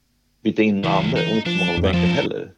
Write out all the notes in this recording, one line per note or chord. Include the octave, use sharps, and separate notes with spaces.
C#2 E3
D#4
F3 D4
F2
F3 A4 A#4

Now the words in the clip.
byta in andra. Det var inte så många på bänken heller.